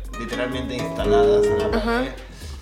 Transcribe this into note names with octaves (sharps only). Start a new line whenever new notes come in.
D#5
C#4
E3
G#2
A#4
A3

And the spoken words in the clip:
literalmente instaladas a la pared.